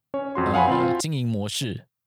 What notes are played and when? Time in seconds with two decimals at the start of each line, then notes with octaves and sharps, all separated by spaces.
0.14 C#4 C#5
0.35 F2 F#4 C6
0.54 F5 F#5 G#5 A5 B5
0.68 C4 F4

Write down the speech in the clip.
嗯、呃经营模式。